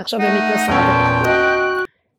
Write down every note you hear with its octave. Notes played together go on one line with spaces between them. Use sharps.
A3 D#4 F#5
E2 A#2 B3 C#4 A4 G5 A5
F#4 D#5 F#6